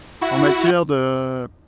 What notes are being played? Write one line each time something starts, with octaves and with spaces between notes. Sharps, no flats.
E4 F#4